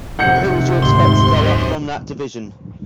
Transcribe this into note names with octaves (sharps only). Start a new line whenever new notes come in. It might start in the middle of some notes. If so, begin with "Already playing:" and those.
F2 C3 D#3 F#5 G6 C#7
D2 G#2 C6
F#2